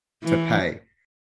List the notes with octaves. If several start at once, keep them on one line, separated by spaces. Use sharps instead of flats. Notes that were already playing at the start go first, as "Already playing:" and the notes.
E3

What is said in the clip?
to pay.